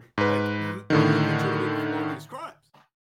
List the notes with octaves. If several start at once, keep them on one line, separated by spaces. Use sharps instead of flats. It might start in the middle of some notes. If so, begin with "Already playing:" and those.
G#2 B4
A2 D3 D#3